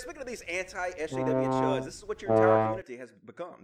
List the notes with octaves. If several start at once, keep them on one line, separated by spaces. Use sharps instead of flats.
C3
A2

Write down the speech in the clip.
Speaking of these anti-SJW chuds, this is what your entire community has become.